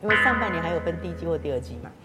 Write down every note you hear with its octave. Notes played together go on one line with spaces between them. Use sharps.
E2 G#3 B3 C4